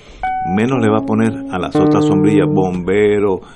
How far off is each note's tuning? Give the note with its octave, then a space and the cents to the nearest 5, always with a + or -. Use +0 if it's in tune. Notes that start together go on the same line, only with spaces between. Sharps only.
F#5 +25
C#4 -20
D3 +45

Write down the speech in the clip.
menos le va a poner a las otras sombrillas, bomberos,